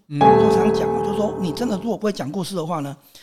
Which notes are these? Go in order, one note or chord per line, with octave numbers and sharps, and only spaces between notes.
D#1 A3 G#5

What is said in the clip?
嗯。我常讲哦，就是说，你真的如果不会讲故事的话呢，